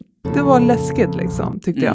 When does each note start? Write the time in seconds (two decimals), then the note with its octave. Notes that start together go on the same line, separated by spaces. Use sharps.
0.25 F2 A#2 C#3 A4
0.96 F2
1.26 B1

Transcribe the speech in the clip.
det var läskigt liksom tyckte jag.